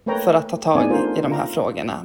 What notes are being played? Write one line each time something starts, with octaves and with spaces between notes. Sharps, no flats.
A3 A#3 B4 C#5 G5 A#5
B3 C4 D#4 G#4 D5 G#5
A3 D4 F4 A#4 C5
F4 F5 A#5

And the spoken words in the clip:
för att ta tag i de här frågorna.